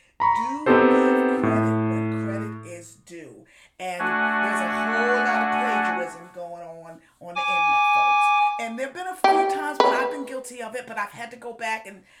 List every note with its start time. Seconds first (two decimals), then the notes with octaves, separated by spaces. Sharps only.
0.20 A#5 B5 C#6
0.66 B3 C4 D#4 G4 A4 C5
1.43 A2
3.99 A3 D4 F#4 F#5 G#5
7.36 G#5 D6
9.24 G4
9.80 B4